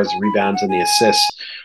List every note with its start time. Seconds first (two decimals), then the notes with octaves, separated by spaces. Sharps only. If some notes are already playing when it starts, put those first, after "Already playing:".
0.07 G#5
0.23 B5
0.38 G#5
0.54 F#5
0.69 G#5